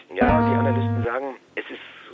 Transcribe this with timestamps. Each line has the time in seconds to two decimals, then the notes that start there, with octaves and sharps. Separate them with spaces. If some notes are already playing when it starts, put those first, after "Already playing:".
0.21 B3
0.28 G#2 A#3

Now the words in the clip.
Ja, die Analysten sagen, es ist